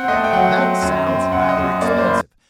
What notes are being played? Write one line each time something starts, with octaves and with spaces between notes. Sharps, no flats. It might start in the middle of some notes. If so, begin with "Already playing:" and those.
Already playing: C4 F#5
A3 D#5
G5
F#3 F#5
C4
F#2
C4
F#2 F#5
D#5
F#2
D#5
A#3 D5
C5
A2